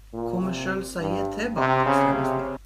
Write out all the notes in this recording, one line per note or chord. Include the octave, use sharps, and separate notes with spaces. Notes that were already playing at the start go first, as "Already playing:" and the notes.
A#2
C3
G2
C3
C#3
C3